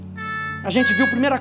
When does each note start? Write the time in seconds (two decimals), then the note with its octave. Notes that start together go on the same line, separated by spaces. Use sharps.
0.17 A4
0.79 C#5